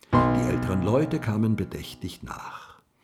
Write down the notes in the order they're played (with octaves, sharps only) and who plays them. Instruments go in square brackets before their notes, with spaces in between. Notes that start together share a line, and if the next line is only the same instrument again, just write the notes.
[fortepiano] B1 C6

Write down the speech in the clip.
Die älteren Leute kamen bedächtig nach.